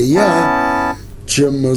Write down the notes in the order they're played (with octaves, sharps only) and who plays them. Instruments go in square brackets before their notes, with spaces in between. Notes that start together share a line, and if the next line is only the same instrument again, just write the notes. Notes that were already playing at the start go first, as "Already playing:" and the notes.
[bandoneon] B3 C#4 E4 A5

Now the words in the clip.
«я», чем